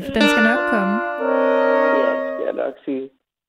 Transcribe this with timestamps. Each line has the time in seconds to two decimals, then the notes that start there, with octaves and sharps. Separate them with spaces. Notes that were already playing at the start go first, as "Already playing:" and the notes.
0.20 D4 A#4
0.55 F4
1.20 C4 A#4 C#5 D#5